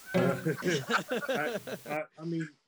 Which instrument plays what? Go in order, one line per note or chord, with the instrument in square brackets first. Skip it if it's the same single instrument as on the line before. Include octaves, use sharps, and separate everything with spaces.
[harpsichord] F#3 C4